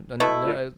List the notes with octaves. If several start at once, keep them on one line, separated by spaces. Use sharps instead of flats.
B2 A3 E4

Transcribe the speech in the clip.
Dann, ne, ja.